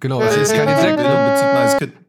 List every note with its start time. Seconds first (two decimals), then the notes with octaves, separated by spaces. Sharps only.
0.20 A3
0.31 G#3
0.49 A3
0.66 C#4
0.77 E4
0.85 D#4
0.97 D4
1.04 C#4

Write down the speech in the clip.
Genau, es ist die kein einzige Insekt, Bildung ne? bezieht man als Kind.